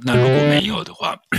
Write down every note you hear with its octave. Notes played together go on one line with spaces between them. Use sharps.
B2
C3
D3